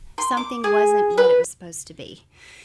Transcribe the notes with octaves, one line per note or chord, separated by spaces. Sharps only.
C6
D6
G#4
B4